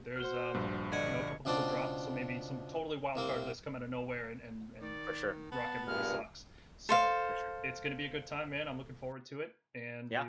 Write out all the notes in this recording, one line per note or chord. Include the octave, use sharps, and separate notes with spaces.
F#4 C5 F6 G7
A#1 G2
D3 D4 D#5 F#5 C#6 G#6
C#2 B2 C4 D4 D5
C2 A#3 C4
D#3 D5
B3 A5
G2 A#2 G#3 F6
A4 C5 F5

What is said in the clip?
There's um, you know, a couple people dropped, so maybe some totally wild card lists come out of nowhere and and, and For sure, rock everybody socks. So for sure. it's going to be a good time, man. I'm looking forward to it, and Yeah.